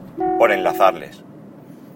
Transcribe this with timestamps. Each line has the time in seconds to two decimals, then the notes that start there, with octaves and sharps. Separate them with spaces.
0.17 E4 F#4 F#5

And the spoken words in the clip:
por enlazarles.